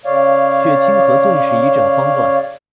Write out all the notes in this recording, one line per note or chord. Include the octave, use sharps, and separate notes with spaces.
C#3 C#5 D5 F5